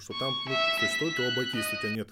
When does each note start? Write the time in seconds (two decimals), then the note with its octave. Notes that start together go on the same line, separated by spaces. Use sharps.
0.12 C#6
0.49 E5
0.79 B6
1.19 F#6
1.55 D#5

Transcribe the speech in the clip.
что там, ну, то есть стоит его обойти, если у тебя нет